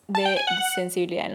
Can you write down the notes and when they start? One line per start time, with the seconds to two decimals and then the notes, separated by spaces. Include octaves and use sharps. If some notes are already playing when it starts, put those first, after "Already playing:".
0.15 A5
0.25 G5
0.36 G#5
0.47 F#5